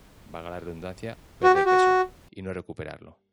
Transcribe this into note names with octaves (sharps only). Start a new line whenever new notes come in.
F#4
G4
F#4